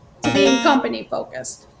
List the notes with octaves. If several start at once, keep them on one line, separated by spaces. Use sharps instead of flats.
A#2
G3
A#3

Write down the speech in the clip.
to being company focused